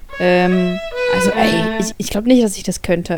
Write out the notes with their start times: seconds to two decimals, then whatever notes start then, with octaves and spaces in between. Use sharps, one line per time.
0.11 C#5
0.52 E5
0.94 B4
1.36 A3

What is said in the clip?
ähm, also ey, ich, ich glaube nicht, dass ich das könnte.